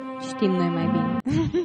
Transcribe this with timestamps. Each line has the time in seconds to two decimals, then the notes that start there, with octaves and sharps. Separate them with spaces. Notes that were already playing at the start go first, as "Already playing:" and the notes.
Already playing: C4
0.78 G#2 F3 A#3